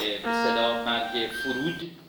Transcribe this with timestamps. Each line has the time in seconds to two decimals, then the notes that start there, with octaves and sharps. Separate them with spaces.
0.24 A#3 A#5
1.03 G5
1.32 G6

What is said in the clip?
به صدا مرگ فرود